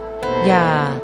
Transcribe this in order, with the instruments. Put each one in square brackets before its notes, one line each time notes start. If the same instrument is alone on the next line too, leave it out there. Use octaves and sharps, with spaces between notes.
[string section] D#2 B2 [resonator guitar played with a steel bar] B3 [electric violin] C5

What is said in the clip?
อย่า